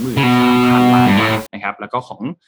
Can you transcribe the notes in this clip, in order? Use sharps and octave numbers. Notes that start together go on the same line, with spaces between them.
C#3
B2
G2
A2